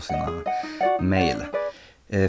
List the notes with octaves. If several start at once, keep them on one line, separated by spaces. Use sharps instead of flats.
D#5 F#5
G#4
D#5 F#5
D#4
F#4 D5 F#5
D#4
F#4 D5 F#5
D4
G#4 B4 D5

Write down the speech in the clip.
sina mejl. Eh,